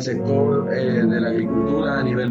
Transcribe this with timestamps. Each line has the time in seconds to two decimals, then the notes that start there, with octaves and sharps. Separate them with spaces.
0.15 A2 F#3 A#3
0.79 F#2 F3 A3
1.43 C#2 C#3 F3 A3 C#4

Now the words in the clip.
sector eh, de la agricultura a nivel